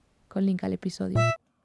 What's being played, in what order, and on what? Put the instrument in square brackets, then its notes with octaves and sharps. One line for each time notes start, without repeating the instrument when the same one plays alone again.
[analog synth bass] A#2 [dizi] E5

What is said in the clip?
con link al episodio.